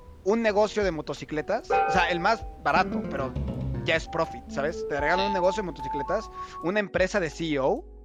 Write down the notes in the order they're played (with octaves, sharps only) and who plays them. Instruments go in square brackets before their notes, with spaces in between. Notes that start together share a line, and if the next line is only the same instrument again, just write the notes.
[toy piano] A4 B4 C#5 G5 A5
[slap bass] G3
A3
F3
B2
C#2
A#1
C2
A#2
[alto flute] G5
A3
A4
A5
A5
C#6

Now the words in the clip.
un negocio de motocicletas. O sea, el más barato, pero ya es profit, ¿sabes? Te regalan Sí. un negocio de motocicletas, una empresa de CEO,